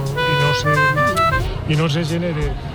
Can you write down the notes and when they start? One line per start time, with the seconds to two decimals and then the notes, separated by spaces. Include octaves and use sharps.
0.16 B4
0.65 D5
0.76 C5
0.96 D5
1.16 E5
1.31 C5